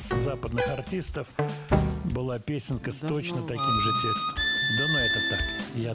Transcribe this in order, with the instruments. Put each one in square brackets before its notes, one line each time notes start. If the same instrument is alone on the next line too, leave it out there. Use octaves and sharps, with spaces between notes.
[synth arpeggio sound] G#1 A#2 F#4
B4 G5 G#6
D3
G#1 D2 B2 D#3 G3
[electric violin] D#6
A6